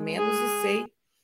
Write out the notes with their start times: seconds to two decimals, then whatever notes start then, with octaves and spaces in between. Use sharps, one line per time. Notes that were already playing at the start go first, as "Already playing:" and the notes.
Already playing: G#3
0.17 G#4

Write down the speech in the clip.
menos, e sei